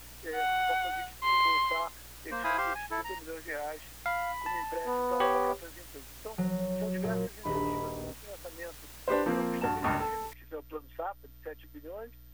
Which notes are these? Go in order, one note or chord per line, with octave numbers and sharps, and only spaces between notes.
F#5
C6
A#3 C5
E4 C5 F5 G#5 B5 D#6
G4 C5 F5 C6
G#5
E4 A4
A#5
F5 B5
A5
B3
G4 C#5
F#3
A#2
D#1 A#1 D#5 B5
D4 G4 B4 C5
F3 A#3 C4
G2 F#4 A5 E7
F#1 C#2 G2
A4